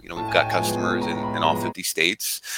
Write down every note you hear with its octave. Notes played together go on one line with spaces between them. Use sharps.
A2 A5
G#5
G5
G#5
F3 G#3 B3
A2 A#5
B5
F3 G#3 B3 A#5